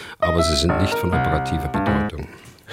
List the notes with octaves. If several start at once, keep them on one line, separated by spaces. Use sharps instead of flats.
D#5
E5
G#1
A#4
C2
G2
G#2